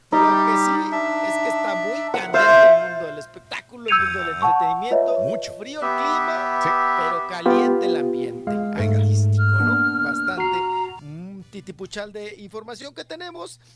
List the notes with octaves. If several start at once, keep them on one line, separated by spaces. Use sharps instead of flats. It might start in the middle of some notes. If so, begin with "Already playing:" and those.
G3 D#4 G4
D4 E5
F#5
F4 C5 E5 F5
E6 G6 G#6 C#7 D#7 F7
F#5 A5 C#6
F4 B4 C#5 D#5 E5
B3 G4 E5
B3 F4 G4
G#3 F5
G#2 A3
F6
A#3 B3 D4
F#4 A#5 C7